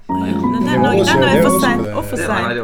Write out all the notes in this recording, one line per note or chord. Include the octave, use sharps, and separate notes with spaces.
F#2 A#5
F3 G#3
B2 B5
F#3
G#2 G#5
F3 G#3
F#2 A#5
F3 G#3 A#5
F2 C#6
F3 G#3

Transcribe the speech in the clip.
Nei ja. den, det den, var også- den er det var for det- Det var- nei, det